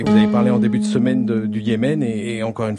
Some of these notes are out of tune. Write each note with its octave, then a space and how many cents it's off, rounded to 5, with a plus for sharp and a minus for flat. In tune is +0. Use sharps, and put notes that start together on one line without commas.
G#3 +25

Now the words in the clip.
Et vous avez parlé en début de semaine de, du Yémen et, et, encore une